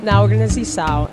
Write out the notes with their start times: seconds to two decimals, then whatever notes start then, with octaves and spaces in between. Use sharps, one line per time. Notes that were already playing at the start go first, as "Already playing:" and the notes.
0.11 A2
0.50 D4 D#4
0.87 A#1 D4